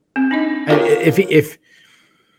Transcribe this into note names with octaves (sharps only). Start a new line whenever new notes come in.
C4
D4 D#4 D#5
F4 A#4 C#5